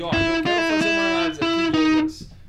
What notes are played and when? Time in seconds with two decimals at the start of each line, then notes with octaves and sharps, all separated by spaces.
0.13 E4
0.46 F4
0.58 E4
0.69 D#4
0.81 E4
1.42 E4
1.74 D#4